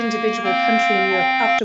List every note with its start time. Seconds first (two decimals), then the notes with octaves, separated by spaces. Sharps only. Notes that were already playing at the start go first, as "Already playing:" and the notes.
Already playing: A#3
0.44 C4 F5
1.10 A5
1.14 G5
1.44 F5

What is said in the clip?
individual country in Europe after